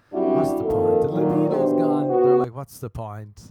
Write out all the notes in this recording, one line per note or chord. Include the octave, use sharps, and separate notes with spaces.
F#2 G3 C4 D4 E4 F#4
F2 D#3 A#3 A4
A#2 D#3 F#3
B2 E3 D4 F#4 G4 C5
B3 F#4